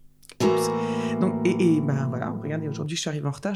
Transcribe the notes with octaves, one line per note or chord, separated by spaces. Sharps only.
A2 E3 A#3 F#4 A#5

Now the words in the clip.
oups. Donc et, et ben voilà, regardez, aujourd'hui je suis arrivée en retard.